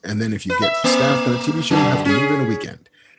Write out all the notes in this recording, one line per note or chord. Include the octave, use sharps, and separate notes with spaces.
B4
E5
A#3
F#2 D3
C#4 G#4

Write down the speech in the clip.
And then if you get staffed on a TV show, you have to move in a weekend.